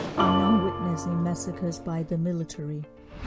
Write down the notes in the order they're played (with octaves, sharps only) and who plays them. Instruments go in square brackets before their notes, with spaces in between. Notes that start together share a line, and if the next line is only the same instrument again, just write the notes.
[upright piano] F#1 C#4 F4 A5 D6 F#7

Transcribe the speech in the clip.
are now witnessing massacres by the military.